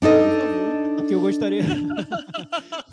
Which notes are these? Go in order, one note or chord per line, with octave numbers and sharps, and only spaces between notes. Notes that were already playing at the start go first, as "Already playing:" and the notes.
D4 D#4 A4 D#5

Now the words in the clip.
Por favor. O que eu gostaria.